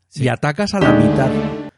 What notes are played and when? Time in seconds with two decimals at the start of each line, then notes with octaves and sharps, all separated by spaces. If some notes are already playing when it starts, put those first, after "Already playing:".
0.81 D#2 D3 G#3 A3 D4 D#4 G4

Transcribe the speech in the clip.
Sí. Y atacas a la mitad.